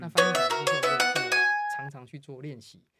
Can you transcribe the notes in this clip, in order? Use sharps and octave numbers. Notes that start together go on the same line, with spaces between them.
B3 C#5
E5
F#4 A#4
C#5
B3 E5
F#5
F#4 F#5
G#5